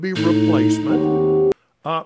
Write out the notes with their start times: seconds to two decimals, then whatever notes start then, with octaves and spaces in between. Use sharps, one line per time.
0.16 A2 D#4
0.89 D#2 C3 F#3